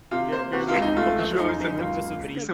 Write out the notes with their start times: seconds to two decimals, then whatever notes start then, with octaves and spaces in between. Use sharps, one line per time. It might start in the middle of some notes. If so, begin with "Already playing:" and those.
0.11 C3 F4
0.32 A#3 C5
0.53 C3 F#4
0.68 F4
0.75 C#2
0.82 D#4
0.97 A3 F4
1.17 F3
1.38 F#2 D#4
1.49 D#4
1.60 F#2 D#4
1.71 D#4
1.80 C#2 F4
2.02 A#3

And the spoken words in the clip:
minha, minha irmã teve que comprar isso é chupeta pro muito- meu sobrinho, isso é